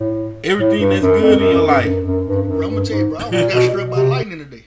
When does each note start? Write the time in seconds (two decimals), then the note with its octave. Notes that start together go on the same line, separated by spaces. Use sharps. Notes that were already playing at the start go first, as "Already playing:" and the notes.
Already playing: A2
0.59 A2
0.79 G2
1.01 F#2
1.22 F2
1.37 F#2
1.53 F#2
1.69 G2
1.85 F#2
2.06 F#2
2.27 G2
2.48 F#2
2.68 G2
2.90 G#2
3.31 A#2
3.52 B2
3.94 C3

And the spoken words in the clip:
everything that's good in your life. Bro, I'm gonna tell you, bro, I almost got struck by lightning today.